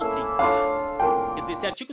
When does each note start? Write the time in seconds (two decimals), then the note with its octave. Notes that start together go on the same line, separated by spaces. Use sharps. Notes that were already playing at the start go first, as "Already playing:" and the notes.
Already playing: A#3 C#4 E4 A4 E5 F5
0.39 D4 F4 A4 C#5 F5
1.00 A#3 D4 F4 A#4 G5